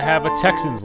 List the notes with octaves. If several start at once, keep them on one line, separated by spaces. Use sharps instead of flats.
A3 F5 A5
D4 A5 C6
E3 A5 C6